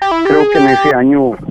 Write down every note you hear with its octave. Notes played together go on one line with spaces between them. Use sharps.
G4
E4
G4
G#4
G4
G4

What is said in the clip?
Creo que en ese año